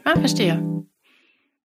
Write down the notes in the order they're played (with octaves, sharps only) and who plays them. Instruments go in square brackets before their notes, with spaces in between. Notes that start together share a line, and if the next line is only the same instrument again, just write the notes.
[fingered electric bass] E3 G3 D4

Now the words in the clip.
Ah, verstehe.